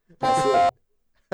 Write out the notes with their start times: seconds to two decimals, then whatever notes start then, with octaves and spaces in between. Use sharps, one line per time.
0.23 C4 G5
0.54 F5